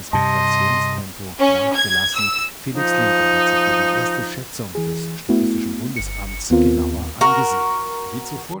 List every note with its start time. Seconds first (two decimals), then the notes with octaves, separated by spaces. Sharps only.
0.13 G2 C3 D#5 A5 C6
1.39 C#4
1.74 G#6
2.15 E6
2.76 F3 D#4
4.75 E3 G#4
5.29 A3 B3 E4 F#4
5.96 G1 C#7
6.50 D#2 B3 C4 F4 A#4
7.21 F#4 A#4